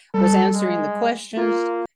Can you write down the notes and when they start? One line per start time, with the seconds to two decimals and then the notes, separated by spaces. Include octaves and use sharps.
0.14 G3 A4
0.54 G#3
1.37 A#3 F4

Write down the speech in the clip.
was answering the questions